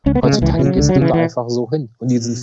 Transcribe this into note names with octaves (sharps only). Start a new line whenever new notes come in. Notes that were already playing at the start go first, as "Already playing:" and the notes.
C#2 C#4
B3
C#3 A3
G#3
C#2 E3
E3
C#3
F#3
C#2 D3
F#3
C#3
E3
E3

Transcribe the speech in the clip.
Heutzutage gehst du da einfach so hin und die sind Mhm.